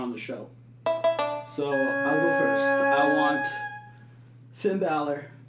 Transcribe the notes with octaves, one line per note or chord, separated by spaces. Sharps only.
E4
E4
D4
C#4 G#5